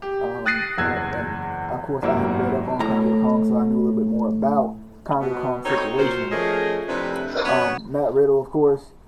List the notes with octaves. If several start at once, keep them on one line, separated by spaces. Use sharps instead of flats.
G4
D#6 F#6 A6 A#6 C7 D#7
F#1 E2 E6 G#6
G#1 F#2 A#3 E4 G4 E6
A2 A#5
B2 B3
C4 D#4 F#4 A4 C5 C#5
A#2 F#3 A#4 C5
F3 A3 C#4 G#4 A#4 D#5
F2 C3 A3 D4 E4 B4
F#2 B3 C#4 C#5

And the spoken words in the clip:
Um, you know, and of course I had read up on Kongo Kong, so I knew a little bit more about Kongo Kong's situation. Um, Matt Riddle, of course,